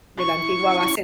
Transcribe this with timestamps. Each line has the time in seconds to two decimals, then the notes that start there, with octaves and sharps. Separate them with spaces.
0.19 E4 C#6
0.65 C#4